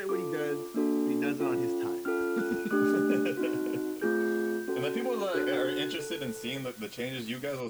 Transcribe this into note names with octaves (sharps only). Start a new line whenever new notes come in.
C#4 F4 A4 D6
A#3 D4 F#4 A4
C#4 F4 A4
C#4 F4 A4 F6
F#6
A3 D4 G4 F#6
C4 D#4 F#4
A3 C4 F4 G#4 G6
C#4 F#4 A4
D4 F#4 A4 F#6
A4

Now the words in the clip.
at what he does, but he does it on his time. and the people like are interested in seeing the, the changes. You guys will